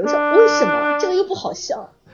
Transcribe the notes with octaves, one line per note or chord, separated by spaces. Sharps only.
D4